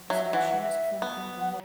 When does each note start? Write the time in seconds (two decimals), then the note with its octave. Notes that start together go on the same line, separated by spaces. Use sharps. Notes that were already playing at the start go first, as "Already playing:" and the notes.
0.10 F#3 E5
0.25 E5
0.33 E3 F#5
0.56 E5
1.02 B3
1.40 F#5